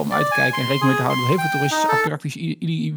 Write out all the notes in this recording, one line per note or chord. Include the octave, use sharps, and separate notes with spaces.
D5
G#5
C6
G#4
C6
G5
D#4
A4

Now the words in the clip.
om uit te kijken en rekening mee te houden dat heel veel toeristische attracties ieder